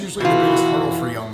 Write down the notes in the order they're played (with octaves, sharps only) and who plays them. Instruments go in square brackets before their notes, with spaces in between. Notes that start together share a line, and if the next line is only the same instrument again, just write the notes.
[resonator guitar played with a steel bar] B2 F4 [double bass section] E3 [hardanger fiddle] F#4